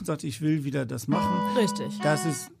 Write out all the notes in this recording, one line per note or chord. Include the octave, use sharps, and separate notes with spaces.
G#3 B4 D5
F#4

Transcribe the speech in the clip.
und sagt, ich will wieder das machen. Richtig. Das ist